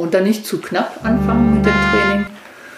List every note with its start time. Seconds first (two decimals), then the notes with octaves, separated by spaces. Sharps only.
1.03 D2 G3
1.65 F4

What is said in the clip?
Und dann nicht zu knapp anfangen mit dem Training,